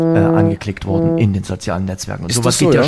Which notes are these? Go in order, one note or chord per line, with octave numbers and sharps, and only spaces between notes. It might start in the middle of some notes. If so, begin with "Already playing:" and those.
Already playing: E3
E3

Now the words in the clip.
äh, angeklickt worden in den sozialen Netzwerken. Und Ist sowas das so, geht ja, ja?